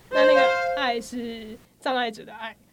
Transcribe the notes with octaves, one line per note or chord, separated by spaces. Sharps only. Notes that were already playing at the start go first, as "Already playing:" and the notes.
C5 D#5
F5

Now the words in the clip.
那那个“爱”是障碍者的爱，